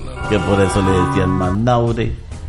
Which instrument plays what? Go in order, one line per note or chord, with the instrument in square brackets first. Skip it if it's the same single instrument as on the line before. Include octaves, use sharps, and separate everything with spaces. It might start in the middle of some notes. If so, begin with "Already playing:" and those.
[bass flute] D3 [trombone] G3 [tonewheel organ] F#4 C#6 F6
[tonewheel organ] C#3 [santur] B3 B5 D#6 [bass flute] F#4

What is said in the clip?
no, no. Que por eso le decían Manaure.